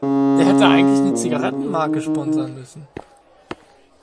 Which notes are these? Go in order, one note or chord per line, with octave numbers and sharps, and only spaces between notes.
C#3
A#2
B2
C3
C#3
D3
D#3
D#3
D#3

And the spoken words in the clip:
Er hätte eigentlich eine Zigarettenmarke sponsern müssen.